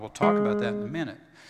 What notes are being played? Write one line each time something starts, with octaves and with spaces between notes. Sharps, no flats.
G#3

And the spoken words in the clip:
We'll talk about that in a minute.